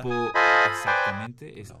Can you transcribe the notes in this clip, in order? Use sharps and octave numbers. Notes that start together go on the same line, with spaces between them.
G#5 D#6
F4 A4 C5 D#5 G#5 B5
B4 C5 D5 G5 G#5